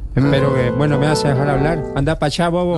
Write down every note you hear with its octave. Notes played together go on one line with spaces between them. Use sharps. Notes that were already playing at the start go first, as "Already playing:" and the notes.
A2 E3 A3 B4
C5
B4
A2 E3 A3
B2 F#3 A3 B4
A4
B2 F#3 A3 A4
G4
F#4
G4
B2 A3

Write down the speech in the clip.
Espero que. Bueno, me vas a dejar hablar. Anda para allá, bobo.